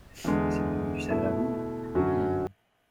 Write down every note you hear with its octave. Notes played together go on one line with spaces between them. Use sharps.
E2 D3 G#3
B2 A3 E4
F#2 D3 F#3 C#4 F#4